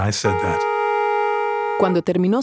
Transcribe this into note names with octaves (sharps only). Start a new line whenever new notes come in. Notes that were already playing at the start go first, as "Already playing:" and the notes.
G#4 A#4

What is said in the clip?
I said that. Cuando terminó